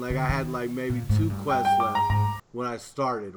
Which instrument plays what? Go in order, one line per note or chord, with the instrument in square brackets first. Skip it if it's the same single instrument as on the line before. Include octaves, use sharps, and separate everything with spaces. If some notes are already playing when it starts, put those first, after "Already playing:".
[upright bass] D3
D#3
A#2
G#2
G#2
G2
[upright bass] G2 [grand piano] G5
[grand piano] G5
D6
A#5
[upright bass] G#2 [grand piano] A#5